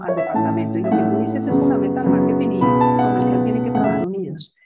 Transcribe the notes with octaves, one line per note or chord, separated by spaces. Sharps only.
C#5
E5
F#5
A1 A2 A3 A5
E5
A1 A2 A3 F#5
F#2 C#3 F#3 B3
F#2 C#3 F#3 B3
C#2 B2 B3 B5
A5
F#5
C#2 B2 B3
F#2 C#3 A3 F#5
E5